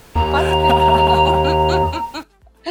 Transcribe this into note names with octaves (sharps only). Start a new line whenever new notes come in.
D#2 A#5